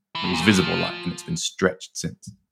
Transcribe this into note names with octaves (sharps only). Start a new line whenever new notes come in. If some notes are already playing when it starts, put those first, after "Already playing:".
E3
A2
A#2
A3
F3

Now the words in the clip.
It was visible light, and it's been stretched since.